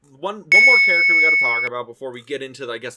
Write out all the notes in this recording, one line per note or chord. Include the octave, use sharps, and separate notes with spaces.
C#7